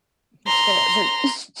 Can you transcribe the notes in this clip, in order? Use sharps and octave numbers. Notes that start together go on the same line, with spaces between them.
A#5 C6